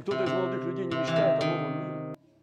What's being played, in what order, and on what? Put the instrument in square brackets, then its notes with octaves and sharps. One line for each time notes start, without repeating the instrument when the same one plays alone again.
[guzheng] C3
C3
C3
E3
D#3
D#3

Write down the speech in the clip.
кто-то из молодых людей не мечтает о новом мире?